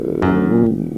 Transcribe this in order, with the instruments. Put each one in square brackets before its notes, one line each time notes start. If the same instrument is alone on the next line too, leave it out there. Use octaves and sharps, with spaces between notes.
[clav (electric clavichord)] F#2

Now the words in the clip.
uh,